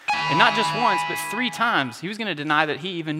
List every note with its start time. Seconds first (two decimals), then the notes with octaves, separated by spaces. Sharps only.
0.09 G#5 B5